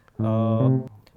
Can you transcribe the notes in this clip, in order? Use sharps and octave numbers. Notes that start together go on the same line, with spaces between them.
A2
C3